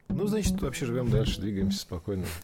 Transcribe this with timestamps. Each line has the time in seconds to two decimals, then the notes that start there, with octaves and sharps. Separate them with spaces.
0.10 F#3
0.45 F#3
0.63 E3
1.07 C3
1.14 D#3
1.27 F#3
1.31 E3
1.61 G3